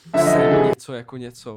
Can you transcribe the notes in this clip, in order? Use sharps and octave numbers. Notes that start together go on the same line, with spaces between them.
F#2 D3 F3 E5
D#5
A4
C#3 E3 G3 G#4